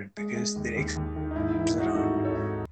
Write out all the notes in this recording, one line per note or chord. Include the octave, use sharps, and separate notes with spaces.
G#3
G#3
D#2
D#2
D#2
D#3
D#4
G#2 E4
E4
E3
E4
G#2 D#4 F#4
G#2 F#4 A4
G#2
A4 C#5
G#2